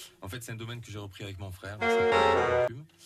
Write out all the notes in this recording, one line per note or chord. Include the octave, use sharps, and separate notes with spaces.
F#3 A#3
G3 G#3 C4 C#4 A4 A#4
B2